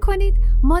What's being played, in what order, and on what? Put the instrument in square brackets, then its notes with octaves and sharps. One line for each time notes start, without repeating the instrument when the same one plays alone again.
[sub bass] E1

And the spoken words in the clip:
کنید ما